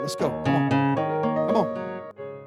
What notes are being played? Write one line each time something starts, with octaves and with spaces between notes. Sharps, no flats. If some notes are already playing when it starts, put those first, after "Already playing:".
Already playing: C#5
D#2
C#3
C#3
D#3 C#5
A#4
A#3 C#5
D#5
A#3 C#5
F#3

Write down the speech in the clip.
Let's go. Come on. Come on.